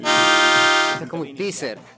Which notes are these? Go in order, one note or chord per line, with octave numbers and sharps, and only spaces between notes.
D#4 F4 G4